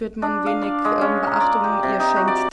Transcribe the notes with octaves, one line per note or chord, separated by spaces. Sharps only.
D4
F5
D5
G#3
C#4
A#5
D5
G4
C3
D#4
F#4
D5